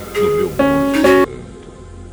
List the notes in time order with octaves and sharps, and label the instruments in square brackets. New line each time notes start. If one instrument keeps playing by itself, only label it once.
[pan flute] G#4
[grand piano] C#4
[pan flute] D#4
[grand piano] C#4 [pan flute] F#4